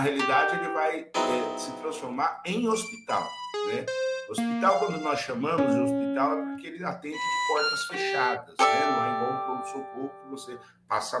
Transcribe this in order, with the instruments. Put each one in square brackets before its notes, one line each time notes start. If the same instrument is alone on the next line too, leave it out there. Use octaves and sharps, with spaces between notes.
[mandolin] G4
[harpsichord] F#3 B3 C4 D#4 E4 G#4
[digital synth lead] D7
B5
G#4
C5
A#3
F5
[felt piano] C#4
[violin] B5
F6
G4
[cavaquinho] G4 A4 D5 E5